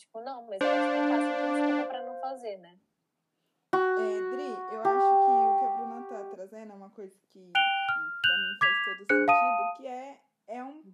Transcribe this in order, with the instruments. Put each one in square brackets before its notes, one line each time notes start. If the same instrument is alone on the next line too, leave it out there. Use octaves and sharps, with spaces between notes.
[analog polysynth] D4 [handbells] C5 F5
[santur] F#4
G4
[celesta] G5 F#6 D7 F7 G7
F6
F#6 G6 F7 F#7
D6 G#6 B6 F7
D4 G#4 C5 F#6 C#7
F5 A5 D#6 D#7